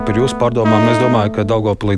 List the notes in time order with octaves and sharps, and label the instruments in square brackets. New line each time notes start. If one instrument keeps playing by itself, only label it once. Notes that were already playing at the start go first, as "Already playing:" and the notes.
Already playing: [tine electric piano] A3 [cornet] B3
[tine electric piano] A3 [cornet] D#4